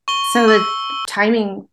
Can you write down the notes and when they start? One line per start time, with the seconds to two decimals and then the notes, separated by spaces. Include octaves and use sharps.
0.08 C#6 G7
0.48 E6